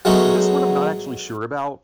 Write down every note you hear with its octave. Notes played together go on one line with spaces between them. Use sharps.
F#3 G#3 A3 B3 C#4 D#4